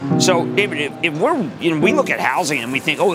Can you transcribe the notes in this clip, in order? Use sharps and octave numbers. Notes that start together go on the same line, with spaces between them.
C#3
B2 D#3
F#3 A3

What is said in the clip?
So, David, if, if, we're, you know, we look at housing and we think, oh,